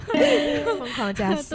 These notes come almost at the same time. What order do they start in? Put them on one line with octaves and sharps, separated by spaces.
D#4 D4 F#5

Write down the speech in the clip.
疯狂加戏。